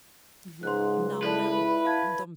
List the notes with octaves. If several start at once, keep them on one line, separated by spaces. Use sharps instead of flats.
C#2 G#2 C6 F#6
E4 A4 B4 D5 A5
F5 A5 G#6